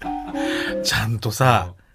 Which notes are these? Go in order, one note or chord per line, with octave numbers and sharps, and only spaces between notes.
D4 F#5 G5
C#4 D#4 C#5 G5 G#5
F4
G3 C5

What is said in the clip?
ちゃんとさ、